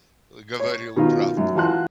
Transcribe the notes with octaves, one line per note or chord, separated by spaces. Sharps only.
C#5
B2 D#3 D#4 F4
F#2
E3 F4 F#4 A5 C6 F#6